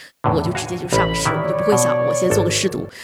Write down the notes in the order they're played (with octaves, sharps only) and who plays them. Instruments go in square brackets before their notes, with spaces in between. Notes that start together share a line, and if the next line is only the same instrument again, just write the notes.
[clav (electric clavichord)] E2 A2 D3
F#4 F5 G#5
[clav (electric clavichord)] A1 A#5 [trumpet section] B5
[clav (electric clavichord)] D#3 E3 E4 [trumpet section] C#5 D5
[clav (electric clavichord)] B2
G#1 A4